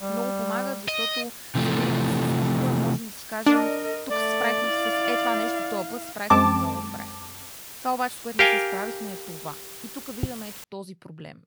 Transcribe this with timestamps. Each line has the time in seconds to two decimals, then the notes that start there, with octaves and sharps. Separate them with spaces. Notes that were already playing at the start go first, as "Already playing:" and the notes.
0.01 G3
0.88 D#5
1.55 C3 E3 F3 A3
3.46 D4 A#4 D#5
4.09 A3 D5
4.68 E4 F5
6.30 F#2 G#3 C4 A5 D6
8.39 G4 A#4 F5 G5 G#5